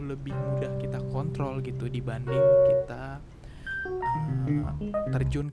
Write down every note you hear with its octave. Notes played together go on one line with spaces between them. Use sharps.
C3 G3
F#4 A#4 C#5
G6
F#4
A#5
D#3
C3
D3
D2
G#3
D#5
C3
C2